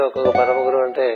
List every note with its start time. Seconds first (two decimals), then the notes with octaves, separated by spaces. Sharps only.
0.16 B4
0.25 D5
0.35 F#5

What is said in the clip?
ఒక్కొక్క పరమ గురువు అంటే